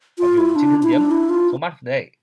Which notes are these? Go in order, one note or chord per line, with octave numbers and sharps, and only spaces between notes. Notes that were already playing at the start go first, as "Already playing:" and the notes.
F4
E4
D4
E4
D4
E4
F4